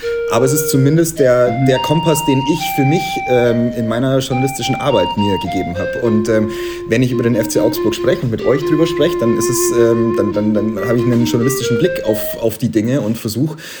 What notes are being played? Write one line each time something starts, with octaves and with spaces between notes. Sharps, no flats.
A#4
D#5
F5
A#5
G5
D#5
G5
G5
A#5
A#5
F5
C5
F4
F4
D#4
D#4
F4
F4
G4
F4
D#4
F4
G4
F4
D#4
G4
A#4
C5
D#5